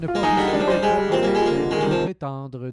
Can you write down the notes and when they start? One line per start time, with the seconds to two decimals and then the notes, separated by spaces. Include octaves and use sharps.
0.08 F4
0.15 A#3
0.23 G#3 D#4
0.37 D3 G3
0.48 D#3
0.53 D4
0.60 F3
0.68 G3 C5
0.83 G3 G#3
0.97 G3
1.11 A#2 C4
1.23 G3 A#3
1.35 G#3
1.41 F3 A#3
1.56 D3
1.71 D#3 G#3
1.81 C3 G3
1.91 F3